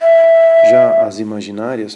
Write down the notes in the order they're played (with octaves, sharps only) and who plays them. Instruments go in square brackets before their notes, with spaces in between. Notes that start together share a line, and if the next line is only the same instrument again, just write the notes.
[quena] E5